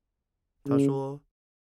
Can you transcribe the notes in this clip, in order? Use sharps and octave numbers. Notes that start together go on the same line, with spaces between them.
C#3